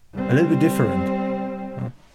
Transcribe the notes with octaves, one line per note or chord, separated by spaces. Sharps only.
G3 C4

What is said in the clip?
a little bit different.